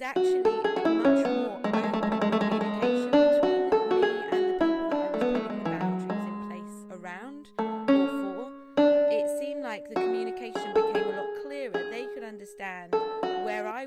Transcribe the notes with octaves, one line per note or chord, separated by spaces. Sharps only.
F#4
A4
G#4
F#4
E4
C#4
B3
G#3
A3
G#3
A3
G#3
A3
G#3
A3
G#3
A3
G#3
B3
D4
F#4
A4
F#4
G#4
F#4
E4
D4
A3
B3
A3
G#3
E3
F#3
G#3
A3
C#4
D4
F#4
G#4
A4
G#4
G#4
A4
F#4